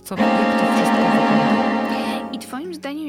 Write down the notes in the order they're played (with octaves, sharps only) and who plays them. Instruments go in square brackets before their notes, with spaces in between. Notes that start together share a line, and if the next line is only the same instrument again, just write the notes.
[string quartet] A3 A#3 C4 C#4 D#4 G4